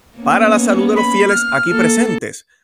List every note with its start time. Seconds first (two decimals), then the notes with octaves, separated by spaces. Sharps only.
0.19 A#3 B3 C#4
0.96 B5
1.29 F6
1.69 A#3 A4